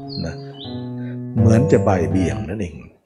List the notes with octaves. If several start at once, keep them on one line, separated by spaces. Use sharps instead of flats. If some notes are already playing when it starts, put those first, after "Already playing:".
Already playing: C#3
B2
G2
A2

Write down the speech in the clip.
นะเหมือนจะใบเบี่ยงนั่นเอง